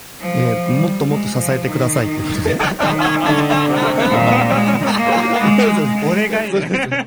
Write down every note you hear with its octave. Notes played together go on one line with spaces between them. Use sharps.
F3
G3
G#3
F3
D#3
D#3
D3
C3
A#2
G#3
A#3
G#3
G#3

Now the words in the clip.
えーもっともっと支えてくださいということで。お願い